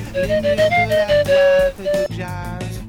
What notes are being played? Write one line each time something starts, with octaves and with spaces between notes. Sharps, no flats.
C#5
D#5
D5
D#5
F5
D#5
D5
C#5
D5